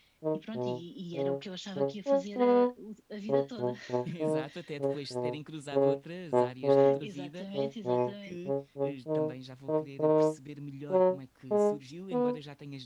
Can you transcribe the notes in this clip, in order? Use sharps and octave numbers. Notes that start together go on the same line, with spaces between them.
D#3
B2
C#3
C#3
C#4
B3
C#3
B2
B2
D#3
C#3
B2
C#3
B2
C#3
C#3
B2
C#3
C#3
D#3
D#3
D#3
F#3
G#3
B3